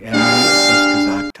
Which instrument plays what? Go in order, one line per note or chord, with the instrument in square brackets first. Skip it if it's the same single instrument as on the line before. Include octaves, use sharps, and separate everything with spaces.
[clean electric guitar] D4 G4 G#4 [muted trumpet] F5